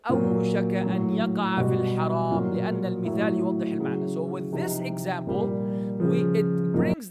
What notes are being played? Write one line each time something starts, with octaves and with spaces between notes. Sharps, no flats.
A#2 F#3
A2 F#3
B2 G3 F#4
A#2 F#3 F4
A2 F#3 E4
C#3 F#3
C3 F3 D#4
A#2 G3
C#3 F3
A#2 F#3 D#4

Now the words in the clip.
أوشك أن يقع في الحرام لأن المثال يوضح المعنى. So with this example, we it brings